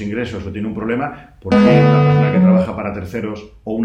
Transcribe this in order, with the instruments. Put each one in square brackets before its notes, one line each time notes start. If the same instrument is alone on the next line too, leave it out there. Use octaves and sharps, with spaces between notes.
[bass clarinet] G#3 [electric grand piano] B3
[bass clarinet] D3
F#3